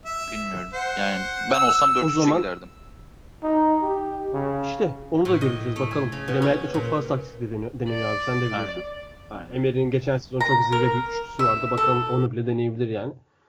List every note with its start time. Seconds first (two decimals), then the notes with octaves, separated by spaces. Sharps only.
0.05 E5
0.73 C5 F#5
1.54 E6
3.43 D#4
3.82 G4
4.33 C#3
5.25 A2
5.41 D#5
5.76 A3
5.91 G#4
6.12 C#3
6.28 B2
6.42 C#4
6.74 A#2
7.89 D5
10.41 A#5
10.72 A#4
11.39 E5
11.78 A4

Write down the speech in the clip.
bilmiyorum. Yani ben olsam 4-3'e zaman... giderdim. İşte onu da göreceğiz bakalım. Premier Lig'de çok fazla taktik deniyor, deniyor abi sen de biliyorsun. Aynen. Emery'nin geçen sezon çok zirve bir üçlüsü vardı. Bakalım onu bile deneyebilir yani.